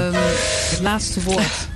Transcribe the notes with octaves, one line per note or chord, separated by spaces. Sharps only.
B4 C5 D#5 E5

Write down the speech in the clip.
Ehm, het laatste woord.